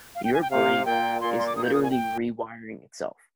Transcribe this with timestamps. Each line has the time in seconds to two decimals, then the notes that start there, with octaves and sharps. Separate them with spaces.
0.15 F5
0.24 G5
0.34 G#5
0.42 G5
0.50 C3 F5
0.85 A#2 G5
1.21 A#2 C6
1.38 C6
1.47 D6
1.56 A#2 D#6
1.64 G6
1.73 D#6
1.83 G#5
1.91 G5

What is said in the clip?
your brain is literally rewiring itself.